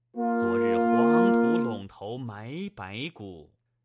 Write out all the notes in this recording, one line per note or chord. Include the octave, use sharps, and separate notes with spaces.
A#3 F4